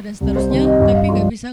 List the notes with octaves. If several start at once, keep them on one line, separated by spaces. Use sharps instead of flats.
C2
C5
C3 D#3 C5
D#5
G2 D#5
F5
F3 G#3 D4 F4 C6